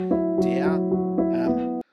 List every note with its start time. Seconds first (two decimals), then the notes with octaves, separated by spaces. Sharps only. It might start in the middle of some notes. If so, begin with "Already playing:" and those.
Already playing: F#3
0.11 E4
0.38 F#3
0.65 F#3
0.91 F#3
1.18 E4
1.46 B3